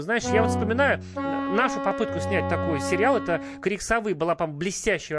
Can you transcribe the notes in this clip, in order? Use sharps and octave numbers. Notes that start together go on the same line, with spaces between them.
F#2 B3
C#4
C#4
F#2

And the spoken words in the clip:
Знаешь, я вот вспоминаю нашу попытку снять такой сериал, это «Крик совы», была, по блестящая